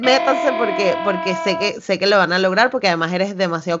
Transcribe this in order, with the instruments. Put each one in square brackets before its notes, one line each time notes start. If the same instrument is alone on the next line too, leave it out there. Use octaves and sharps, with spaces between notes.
[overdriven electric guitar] E4 F5